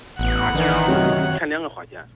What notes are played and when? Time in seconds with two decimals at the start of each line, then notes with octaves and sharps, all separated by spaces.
0.19 A1 B3 F#5
0.55 D#3 E3 D4
0.88 F#2 C3 F#3 C#5